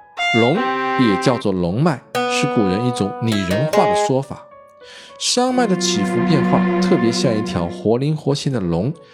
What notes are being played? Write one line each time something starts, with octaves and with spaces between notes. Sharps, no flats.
F5
C4 G4
B3
E4
D#3
G#3
F#3 B3 F4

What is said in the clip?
龙也叫做龙脉，是古人一种拟人化的说法。山脉的起伏变化特别像一条活灵活现的龙，